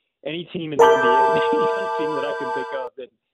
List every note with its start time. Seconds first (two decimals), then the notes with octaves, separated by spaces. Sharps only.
0.79 A#4 E5 A5 B5 D6 G6